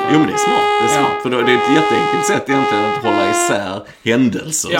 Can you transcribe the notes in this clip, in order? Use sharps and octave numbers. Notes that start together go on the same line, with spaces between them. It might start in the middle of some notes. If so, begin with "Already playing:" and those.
Already playing: G4
G#4
G#4
G#4
F4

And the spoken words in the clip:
Jo men det är smart, det är Ja. smart. För då är det ett jätteenkelt sätt egentligen att hålla isär händelser Ja.